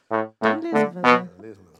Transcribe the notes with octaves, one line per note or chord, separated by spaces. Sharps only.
A2
A2 A3
D3 A3
B2 B3